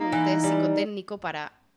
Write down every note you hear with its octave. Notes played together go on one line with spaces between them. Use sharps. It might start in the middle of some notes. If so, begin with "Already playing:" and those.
Already playing: A#3 D#4
E3
G3